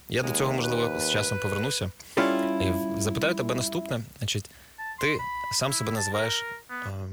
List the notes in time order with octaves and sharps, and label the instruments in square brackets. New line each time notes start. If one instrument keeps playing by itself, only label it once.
[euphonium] D#2 [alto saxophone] G#3
[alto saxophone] B4
[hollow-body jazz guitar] G3 C#4 E4 F4 G4 A4
[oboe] A5
C6
B5
E4
A5
A#4
B3